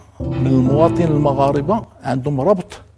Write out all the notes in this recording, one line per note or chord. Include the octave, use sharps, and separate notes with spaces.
E2 C3 F3
B1 A2 E3 A3 E4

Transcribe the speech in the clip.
من المواطنين المغاربة عندهم ربط